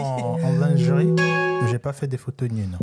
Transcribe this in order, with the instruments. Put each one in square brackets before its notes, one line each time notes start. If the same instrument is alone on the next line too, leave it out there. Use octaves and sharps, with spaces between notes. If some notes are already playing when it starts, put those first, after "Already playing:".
[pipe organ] E3
[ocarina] F#4
[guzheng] C#5 G#5